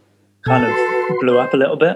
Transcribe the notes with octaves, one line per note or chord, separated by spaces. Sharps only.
B2 A4 G#5
F#4 B4 C6
C5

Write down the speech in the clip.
kind of blew up a little bit.